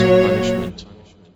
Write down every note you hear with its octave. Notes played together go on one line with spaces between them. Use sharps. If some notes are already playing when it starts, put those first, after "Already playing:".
Already playing: A#2 F#3 C#5